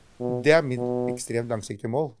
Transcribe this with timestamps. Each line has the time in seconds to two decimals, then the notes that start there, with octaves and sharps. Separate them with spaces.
0.20 B2
0.78 B2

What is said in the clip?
Det er mitt ekstremt langsiktige mål.